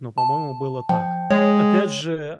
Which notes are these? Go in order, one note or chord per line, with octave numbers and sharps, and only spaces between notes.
A5
F3 G5
G#3 C#5